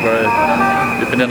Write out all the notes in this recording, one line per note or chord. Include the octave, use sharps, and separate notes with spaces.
A#3
D#4
D4
G4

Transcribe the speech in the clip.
weil ich bin in